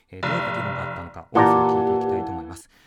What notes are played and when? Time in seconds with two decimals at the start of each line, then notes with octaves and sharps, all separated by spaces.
0.23 F1
1.35 A#2 E3 G4 D5 F5 F#5 A5 A#5